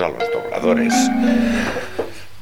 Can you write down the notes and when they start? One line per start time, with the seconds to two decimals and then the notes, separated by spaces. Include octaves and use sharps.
0.20 A#4 F5
0.57 G#3 A#3
0.90 C4 F#5 G6
1.23 B4 D5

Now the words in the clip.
a los dobladores.